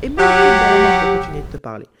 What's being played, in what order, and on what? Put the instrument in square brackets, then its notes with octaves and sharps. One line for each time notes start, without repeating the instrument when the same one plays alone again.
[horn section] F#3 G4 F#5